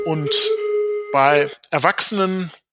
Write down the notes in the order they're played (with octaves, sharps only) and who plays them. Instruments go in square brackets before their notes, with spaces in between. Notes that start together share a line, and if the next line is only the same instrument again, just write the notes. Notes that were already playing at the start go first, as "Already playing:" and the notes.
Already playing: [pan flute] G#4
A4
G#4
A4
G#4
A4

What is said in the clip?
Und bei erwachsenen